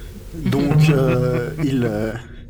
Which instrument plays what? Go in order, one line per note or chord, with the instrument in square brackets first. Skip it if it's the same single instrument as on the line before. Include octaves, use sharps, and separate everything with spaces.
[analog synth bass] D#3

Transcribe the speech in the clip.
Donc euh, il euh,